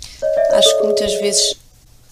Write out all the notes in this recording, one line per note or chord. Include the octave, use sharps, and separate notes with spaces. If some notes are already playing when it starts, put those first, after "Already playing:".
C#5 D#5
D5 E5
C#5 D#5
A4
G#4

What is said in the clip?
acho que muitas vezes